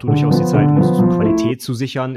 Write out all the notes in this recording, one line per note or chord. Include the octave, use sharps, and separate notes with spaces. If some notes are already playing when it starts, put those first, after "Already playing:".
D3
F3 B3
D3
F3 B3
F3
A3 E4